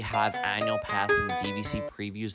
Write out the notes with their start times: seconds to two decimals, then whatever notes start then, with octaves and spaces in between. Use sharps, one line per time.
0.13 F5
0.34 B3
0.61 D#5
0.89 G#3
1.09 G#4
1.29 B3
1.44 B4
1.65 D3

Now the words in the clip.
have annual pass and DVC previews